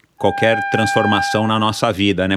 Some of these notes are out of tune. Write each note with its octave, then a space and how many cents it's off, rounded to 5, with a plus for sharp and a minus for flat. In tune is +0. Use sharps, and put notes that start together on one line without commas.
G5 +30